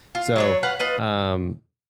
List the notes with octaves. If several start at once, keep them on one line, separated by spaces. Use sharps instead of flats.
F4
F#3 D4 C#5
B4 F5 F#5
F4 B4 D#5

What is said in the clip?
So um,